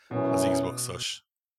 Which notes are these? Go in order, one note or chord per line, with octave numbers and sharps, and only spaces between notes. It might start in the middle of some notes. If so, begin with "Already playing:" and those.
F#2 B2 E3 C#4